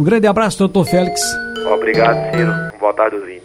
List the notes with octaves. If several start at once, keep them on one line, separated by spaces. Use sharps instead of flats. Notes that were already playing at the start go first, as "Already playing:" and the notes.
G#4 F5
A#3 F#6
A4
D#3 F#3 E5 G5
E3 E6 F#6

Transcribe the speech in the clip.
Um grande abraço, doutor Félix. Obrigado, Ciro. Boa tarde, ouvinte.